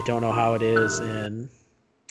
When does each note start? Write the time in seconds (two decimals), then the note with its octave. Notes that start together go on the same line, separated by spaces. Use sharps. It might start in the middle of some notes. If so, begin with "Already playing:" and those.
Already playing: A#5 C6
0.30 C#6 D#6
0.76 E6 F#6